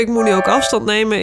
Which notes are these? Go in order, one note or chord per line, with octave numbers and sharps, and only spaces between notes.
C#5 D5 E5 G5